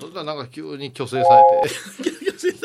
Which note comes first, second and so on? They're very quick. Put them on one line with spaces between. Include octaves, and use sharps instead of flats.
F5 C5 G#5